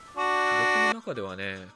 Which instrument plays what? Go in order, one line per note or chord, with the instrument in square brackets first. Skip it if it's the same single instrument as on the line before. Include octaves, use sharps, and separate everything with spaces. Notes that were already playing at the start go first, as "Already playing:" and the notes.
[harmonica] D4 F#4